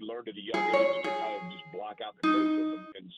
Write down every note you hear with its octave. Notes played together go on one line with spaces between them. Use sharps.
G#4
C#5
G#4
D#4